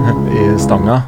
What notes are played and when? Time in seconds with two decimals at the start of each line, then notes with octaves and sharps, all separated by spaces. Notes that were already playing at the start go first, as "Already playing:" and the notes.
Already playing: C#3 E3 B5
0.16 C#2
0.38 E3
0.60 C#2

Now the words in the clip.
i, stanga.